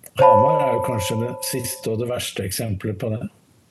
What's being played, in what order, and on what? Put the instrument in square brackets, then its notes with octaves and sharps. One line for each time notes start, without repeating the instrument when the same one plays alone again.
[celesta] C5 C#5 A5 B5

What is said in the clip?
Hamar er jo kanskje det siste og det verste eksempelet på det.